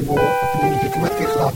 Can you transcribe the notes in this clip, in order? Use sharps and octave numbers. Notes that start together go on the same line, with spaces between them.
F#5
B4 G5
G4
G#4 F5
A4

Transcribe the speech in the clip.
وہ اپنی حکمت کے خلاف